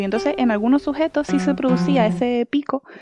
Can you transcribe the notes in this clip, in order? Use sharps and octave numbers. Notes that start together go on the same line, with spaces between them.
G4
F#3
F3 F#3